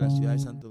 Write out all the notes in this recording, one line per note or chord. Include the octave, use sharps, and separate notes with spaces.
C#3